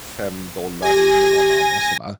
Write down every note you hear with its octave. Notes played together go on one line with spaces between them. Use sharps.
G4 G#5 A#6